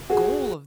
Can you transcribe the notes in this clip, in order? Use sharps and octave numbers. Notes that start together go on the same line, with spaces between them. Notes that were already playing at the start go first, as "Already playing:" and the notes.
F#4 G#4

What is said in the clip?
goal of